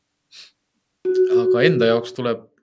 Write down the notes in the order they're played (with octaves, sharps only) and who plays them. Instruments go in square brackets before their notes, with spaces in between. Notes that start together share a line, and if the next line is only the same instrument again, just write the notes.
[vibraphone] F#4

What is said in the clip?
aga enda jaoks tuleb